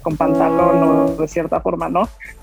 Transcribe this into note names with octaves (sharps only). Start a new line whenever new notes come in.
E3 C#4